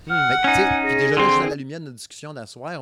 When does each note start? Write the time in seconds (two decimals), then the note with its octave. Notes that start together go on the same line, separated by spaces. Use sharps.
0.10 F#5 F6
0.44 C#4 D#4 G#5
0.86 G#4 A#6
1.17 D3 C4 C6